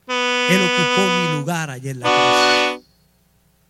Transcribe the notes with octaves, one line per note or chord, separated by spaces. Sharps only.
B3
B3 D4 F#4